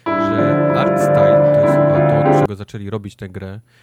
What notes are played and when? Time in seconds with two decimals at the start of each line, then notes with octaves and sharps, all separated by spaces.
0.06 G2 E4
0.38 D3 F3 D4
0.70 G2 E4
0.85 F4
1.00 D3 F3 D4
1.16 E4
1.32 D2 D4
1.54 D4
1.63 D3 F3 C4 E4
1.94 D2 F4
2.25 D3 F3 C4 G4